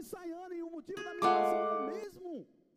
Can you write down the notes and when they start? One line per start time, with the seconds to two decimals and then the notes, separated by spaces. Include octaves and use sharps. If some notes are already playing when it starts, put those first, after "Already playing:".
0.97 G#4
1.22 G#3 A3 F4 F#5 D6